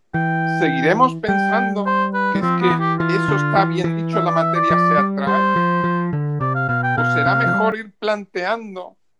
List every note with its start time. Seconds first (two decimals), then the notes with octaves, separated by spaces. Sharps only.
0.14 E3 G5
1.28 G3 G5
1.86 C5
2.14 B4
2.35 G3
2.43 F3 C4
2.61 B3
2.70 E3
2.80 G4
2.99 E3 F4
3.28 D3
3.57 E3
3.84 E3
4.13 E5
4.27 D5
4.41 E5
4.55 D5
4.70 F3
4.98 G3
5.27 G3 C5
5.56 F3
5.84 F3
6.13 D3
6.41 C3 D5
6.55 F5
6.69 B2 F5
6.84 G5
6.98 B2 F5
7.26 C3
7.46 F3
7.54 G3